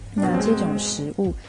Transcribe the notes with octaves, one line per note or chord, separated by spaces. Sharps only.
D4
B2
F#3
C4
G#3